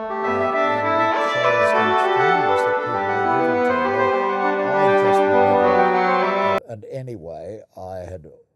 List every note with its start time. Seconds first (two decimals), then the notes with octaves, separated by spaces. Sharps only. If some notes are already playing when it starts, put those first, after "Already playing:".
Already playing: A3
0.10 G4
0.23 B3 E5
0.40 E5
0.54 D4 E5
0.69 A4
0.84 E4 A4
0.99 E5
1.14 D5 E5
1.29 E5
1.44 B4 D5
1.59 A3
1.74 F#4 A4
1.88 F#4
2.03 G4
2.19 F#5
2.34 D4
2.48 B4
2.64 D4
2.79 A4
2.93 G3 G4
3.08 F#5
3.23 B3 E4
3.38 B4
3.53 F#5
3.69 C5
3.84 B3 G4
3.98 C5
4.13 G3 G4
4.28 F#5
4.43 D4
4.58 D4
4.73 G3 G4
4.87 G5
5.03 G3 D4
5.18 D4
5.32 G3 B3
5.48 B3
5.62 F#3 F#4
5.78 G5
5.93 F#3 F#5
6.07 C5
6.22 G3 E5
6.37 E5